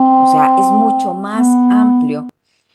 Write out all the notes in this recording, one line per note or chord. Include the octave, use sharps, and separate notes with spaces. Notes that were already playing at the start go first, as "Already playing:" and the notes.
Already playing: C4
B3